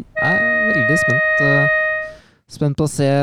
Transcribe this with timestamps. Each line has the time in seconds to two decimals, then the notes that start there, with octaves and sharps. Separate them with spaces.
0.17 D#5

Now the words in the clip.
Jeg er veldig spent, eh, spent på å se.